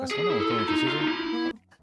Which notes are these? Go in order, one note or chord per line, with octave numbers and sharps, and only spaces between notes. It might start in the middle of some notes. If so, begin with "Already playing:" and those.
G#4
E4
A4
F4
E4
D#4
F4
D#4
E4